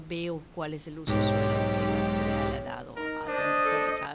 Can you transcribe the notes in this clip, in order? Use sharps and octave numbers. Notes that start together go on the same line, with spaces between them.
B1 G#2 B3 G4 B4 C#5
D#4 A#4
D4 C5 D#5
A4